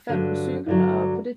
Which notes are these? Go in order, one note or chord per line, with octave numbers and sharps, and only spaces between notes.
G2 D3 F#3
G2 D3 F#3